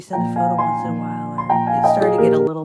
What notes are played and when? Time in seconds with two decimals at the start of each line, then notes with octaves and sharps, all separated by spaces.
0.13 A#2 F3 G5 A#5
0.36 F5 G#5
0.58 G#5 C6
0.81 A#2 F3
1.38 C6
1.50 A#2 F3 G5 A#5
1.67 F5 G#5
1.78 G#5
1.84 D#5 G5
2.01 F4 G#4
2.18 A#2 F3 G4 A#4